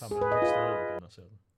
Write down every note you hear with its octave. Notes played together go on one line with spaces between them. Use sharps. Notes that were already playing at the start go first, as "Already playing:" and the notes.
G#4
B4
D#5
F4